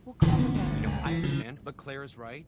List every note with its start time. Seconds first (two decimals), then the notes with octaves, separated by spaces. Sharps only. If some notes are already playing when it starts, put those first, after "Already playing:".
0.22 F#2 D3 D#3 F3
0.39 D3 B3 C#4
0.54 G1 D2 G#2 D3
0.87 C2
1.06 E3
1.23 C#3 F3